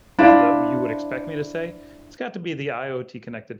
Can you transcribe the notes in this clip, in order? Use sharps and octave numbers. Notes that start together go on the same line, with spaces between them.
D4 E4 C5 F5